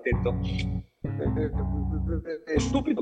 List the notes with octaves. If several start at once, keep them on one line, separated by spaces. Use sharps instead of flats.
A#1 F#2 C#3
G#2 C#3
B1 G#2 C4
C2 F#2
B1 F#2 A#3 C4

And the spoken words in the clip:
tetto, è stupido